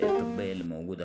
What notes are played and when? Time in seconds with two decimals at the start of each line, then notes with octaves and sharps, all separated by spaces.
0.02 G#3
0.08 G4
0.15 A#3